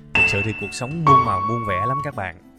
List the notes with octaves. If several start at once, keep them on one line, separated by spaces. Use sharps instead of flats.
E7
C#6